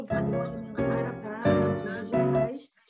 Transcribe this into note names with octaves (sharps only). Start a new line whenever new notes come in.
F2 C#3 F3 G#3 E5
C#5
C3 F3 A#3 C#4 C#5
G2 D3 F#3 A#3 C#4 D5
C#3 F#3 B3 E5
E5